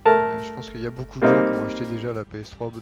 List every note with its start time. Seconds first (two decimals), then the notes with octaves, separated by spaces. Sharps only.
0.05 A3 A#4 A5
1.22 G3 A#3 C4 D#4